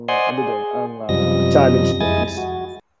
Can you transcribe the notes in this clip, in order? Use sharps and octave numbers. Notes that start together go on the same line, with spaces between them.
C5 D5 D#5 F#5 G#5 C6
G#4
F#2 C3 F3 G3 D#5 A#6
F2 G#3 E4 D#5 G#5 A6
F#4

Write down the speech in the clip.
ano doon, ang uh, challenge doon is